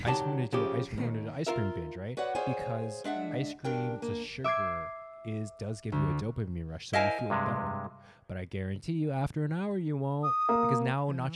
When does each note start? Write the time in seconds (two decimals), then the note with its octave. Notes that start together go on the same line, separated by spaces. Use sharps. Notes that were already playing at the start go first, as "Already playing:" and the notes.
0.06 C2 D#3 F#3 G4 A5
0.53 C#3 F3 G4
0.98 D#2
1.47 F4 A#4 E5
2.17 F#4 B4 C#5 D5 F#5
2.35 F4 G#4 C5 C#5 G#5
3.04 G#3 D4 E5 F#5
3.64 G2 D4 A#4 G5
4.02 A#3
4.44 E5 D6 E6 G#6 C7
5.92 D2
6.93 E4 A#4 C5 D#5 F5 G#5
7.30 G2 C3 G#3
10.23 D#6
10.49 A#3